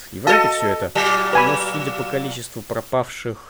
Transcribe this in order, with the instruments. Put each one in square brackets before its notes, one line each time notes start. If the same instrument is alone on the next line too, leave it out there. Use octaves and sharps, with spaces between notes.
[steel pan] F#4 F5 A5 [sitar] A4 D#5
[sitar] A#2 F#3
[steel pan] B4 G#5 B5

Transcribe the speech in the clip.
и враки все это, но судя по количеству пропавших,